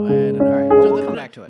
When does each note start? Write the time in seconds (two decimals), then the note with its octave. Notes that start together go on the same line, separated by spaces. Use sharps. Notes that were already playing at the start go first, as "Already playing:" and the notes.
Already playing: G#3
0.09 C#3
0.40 C#4
0.70 G#4